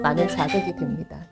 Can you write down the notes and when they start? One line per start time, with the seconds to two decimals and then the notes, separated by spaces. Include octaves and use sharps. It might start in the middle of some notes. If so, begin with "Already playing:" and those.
0.17 G3 G4 F5
0.28 D5
0.37 F5
0.48 G5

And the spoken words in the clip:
많은 자극이 됩니다.